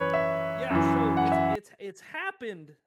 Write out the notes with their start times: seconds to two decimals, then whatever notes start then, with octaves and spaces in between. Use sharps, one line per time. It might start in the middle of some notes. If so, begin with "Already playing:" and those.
Already playing: F#2 E3 B4 C#5
0.14 E5
0.70 F#2 E3
1.17 F#5
1.32 E5